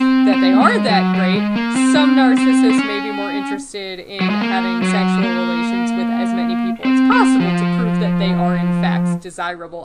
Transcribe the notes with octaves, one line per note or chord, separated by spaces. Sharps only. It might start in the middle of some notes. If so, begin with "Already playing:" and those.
Already playing: C4
C4
G#3
F#3
F#3
G#3
A#3
C4
C4
C4
C4
C#4
F#3
G#3
A#3
F#3
A#3
C4
C4
F3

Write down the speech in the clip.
that they are that great. Some narcissists may be more interested in having sexual relations with as many people as possible to prove that they are in fact desirable.